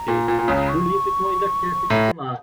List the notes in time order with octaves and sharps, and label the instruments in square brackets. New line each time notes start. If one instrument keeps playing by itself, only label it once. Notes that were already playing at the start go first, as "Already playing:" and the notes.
Already playing: [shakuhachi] A#5
[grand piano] A#2
A#2
A#2
C#2 C#3
[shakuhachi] C#6
[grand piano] A2 [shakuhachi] A#5